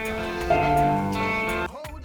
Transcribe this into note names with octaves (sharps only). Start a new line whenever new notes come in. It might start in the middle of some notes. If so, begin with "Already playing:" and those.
Already playing: A3
F3
D3 F5
G2
A3
F3